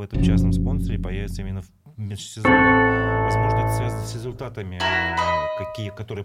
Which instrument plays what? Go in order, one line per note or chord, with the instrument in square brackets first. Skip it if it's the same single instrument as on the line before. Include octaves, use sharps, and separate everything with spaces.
[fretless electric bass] F1 F#2 B2 F3
[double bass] A1 [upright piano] C4 [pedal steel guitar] A4 F#5 [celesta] C#6 A6
[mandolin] E4 F#4 A#4
D#5 B5